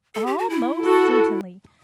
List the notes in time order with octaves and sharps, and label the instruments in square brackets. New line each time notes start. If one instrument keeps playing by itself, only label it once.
[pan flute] A4
G4
F#4
E4
[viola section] F#4 A4